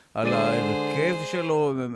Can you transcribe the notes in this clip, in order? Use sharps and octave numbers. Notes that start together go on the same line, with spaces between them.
D3 G#3 G#4 C5 D5 D#7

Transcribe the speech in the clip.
על ההרכב שלו,